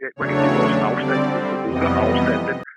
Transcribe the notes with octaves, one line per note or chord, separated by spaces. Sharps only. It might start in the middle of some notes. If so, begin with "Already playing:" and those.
E2 C#3 F#3 A3 D4 C#5
D3 G3 C4 D5
F2 C3 E3 G3 B3 D#5
D#5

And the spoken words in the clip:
man kan sige, vores afstand lige nu, corona-afstand, den